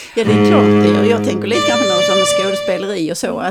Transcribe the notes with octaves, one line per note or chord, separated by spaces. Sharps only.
G#2
D5